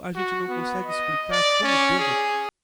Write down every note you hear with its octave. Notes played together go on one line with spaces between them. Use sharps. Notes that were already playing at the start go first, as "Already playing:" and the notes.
F#4
B3
D#5
D5
C#4
G#4